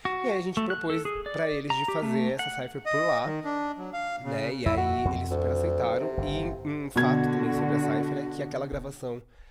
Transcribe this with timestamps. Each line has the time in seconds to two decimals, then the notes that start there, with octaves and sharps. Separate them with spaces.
0.05 F#4
0.57 A3
0.70 F#6
0.90 A4
1.05 G#4
1.26 D5
1.70 A#5
1.88 G4
2.02 A3
2.39 F#5
2.86 D#5
3.26 D#3
3.45 D4
3.78 F#3
3.93 F5
4.24 C#3
4.66 F2 E4
4.77 F#4
5.05 F2 C4
5.31 D2
6.00 C3
6.17 G1
6.96 B2 D3 F#4 G#6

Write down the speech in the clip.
E aí a gente propôs pra eles de fazer essa cipher por lá, né? E aí eles super aceitaram. E um fato também sobre a cipher é que aquela gravação